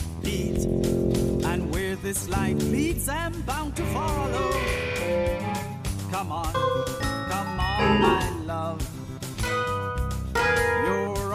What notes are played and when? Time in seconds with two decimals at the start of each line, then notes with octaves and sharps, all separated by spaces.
0.18 F1
2.35 D2
3.76 G#2 G3
4.35 F#4
4.55 G#4 B4 C#5
5.00 F3 G3
5.43 G#4
6.54 B4 C5 D6 F#6
7.00 C#4 E6 A#6
7.47 A5
7.59 A#6 D#7 F#7
7.78 D#2 C3 G#3 A4 B5 G#6 D7 F7
8.01 G1 F#4 A5 A#5 C#6 G6
9.43 B4 D#5 F#5
10.35 G#4 A#4 B4 F5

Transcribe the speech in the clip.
beat. And where this light leads, I'm bound to follow. Come on, come on, my love. You're